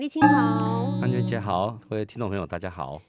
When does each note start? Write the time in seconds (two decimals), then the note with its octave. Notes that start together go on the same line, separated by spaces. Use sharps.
0.22 A#2 F#3 D4 D#4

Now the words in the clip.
立清好，安全姐好，各位听众朋友大家好。